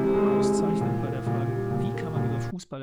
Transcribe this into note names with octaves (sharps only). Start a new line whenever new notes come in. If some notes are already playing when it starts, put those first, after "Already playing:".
Already playing: C3 E3 G#3
G#3
C3
E3
A#2
A#3
A#2
G3
A#2
A#3
A#2